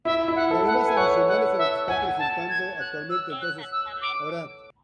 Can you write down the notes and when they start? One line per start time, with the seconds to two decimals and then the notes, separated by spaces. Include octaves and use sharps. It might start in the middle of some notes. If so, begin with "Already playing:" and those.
0.05 E4 E5
0.28 E4
0.35 F#5
0.51 A4
0.66 F#5
0.74 B4
0.86 G#5
0.97 C#5 F#5
1.27 F#5
1.58 E5
1.88 F#5 G#5
2.19 A5
2.50 G#6
2.80 F#6
3.10 E6
3.41 F#6
3.72 E6
4.02 D6